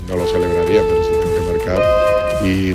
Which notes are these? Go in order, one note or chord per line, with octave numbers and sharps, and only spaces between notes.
A4
C5 D#5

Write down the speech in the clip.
no lo celebraría, pero si tengo que marcar y